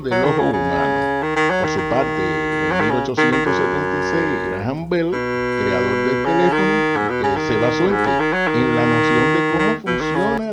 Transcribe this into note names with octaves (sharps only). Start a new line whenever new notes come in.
F#3
D#3
C#3
C#3
D#3
D#3
F#3
D#3
D#3
F#3
D#3
C#3
D#3
D#3
F#2
B2
C#3
D#3
G#2
B2
C#3
D#3
B2
G#2
C#3
D#3
F#3
D#3
D#3
B2
D#3
C#3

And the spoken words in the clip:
del ojo humano. Por su parte, en 1876, Graham Bell, creador del teléfono, eh, eh, se basó en qué? En la noción de cómo funciona